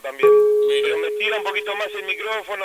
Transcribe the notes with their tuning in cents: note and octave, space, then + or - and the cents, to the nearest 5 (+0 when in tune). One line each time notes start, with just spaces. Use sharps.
G#4 +20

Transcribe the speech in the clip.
también. Pero me tira un poquito más el micrófono